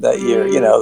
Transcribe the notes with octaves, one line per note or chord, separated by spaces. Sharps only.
G3